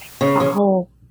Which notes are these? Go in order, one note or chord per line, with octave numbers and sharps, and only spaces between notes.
C#3
C#3